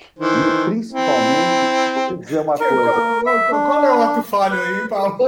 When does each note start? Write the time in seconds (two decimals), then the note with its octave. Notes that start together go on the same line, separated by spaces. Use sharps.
0.19 D#3 E3 C5
0.91 C4 E4
2.60 A#4
3.26 E5
3.52 D4
4.51 B4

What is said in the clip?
E, principalmente, vou te dizer uma que, coisa. Qual, qual, é o ato falho aí, Paulo?